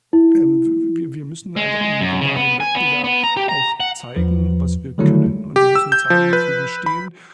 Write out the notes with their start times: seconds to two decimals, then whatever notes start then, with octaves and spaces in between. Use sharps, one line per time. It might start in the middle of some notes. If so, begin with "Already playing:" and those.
0.13 E4
1.57 G#3
1.81 G#3
2.01 F#2
2.21 C#3
2.36 B3
2.60 G#5
2.75 B3
3.04 B3
3.23 A#5
3.37 G4
3.49 A#5
3.80 F#5
4.16 E2 F3 B4
4.98 D3 D#3 F#3 G3 A3 E4
5.56 G4
5.76 E6
5.92 G6
6.10 F3
6.33 B4
6.86 B5